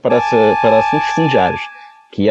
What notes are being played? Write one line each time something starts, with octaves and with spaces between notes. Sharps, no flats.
G#5 A5 D6